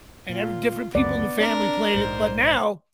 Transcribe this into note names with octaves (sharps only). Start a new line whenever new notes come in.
A#2 F4
C#2 F#2 D3 B3 D5
C4 D4 A#4 D5
A#1 G#2 C5